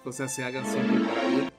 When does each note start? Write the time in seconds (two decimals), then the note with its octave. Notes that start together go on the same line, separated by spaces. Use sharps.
0.13 A5
0.56 G#3 A#3 C#4 E4 A4
0.96 C4 E4 F4 C#5 G5 A#5